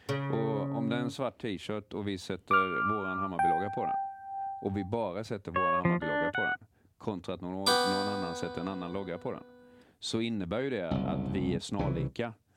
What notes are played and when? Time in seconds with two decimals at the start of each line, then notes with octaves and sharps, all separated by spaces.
0.09 C#3
2.51 D6 F6
3.39 G5
5.56 C#5
5.85 F3
6.02 D4
6.35 F#5
7.67 B3 G5 D6
10.91 F#1 C2
11.79 C2 C#3 E3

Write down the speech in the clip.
Och om det är en svart t-shirt och vi sätter våran Hammarby-logga på den och vi bara sätter våran Hammarby-logga på den kontra att någon, någon annan sätter en annan logga på den så innebär ju det att vi är snarlika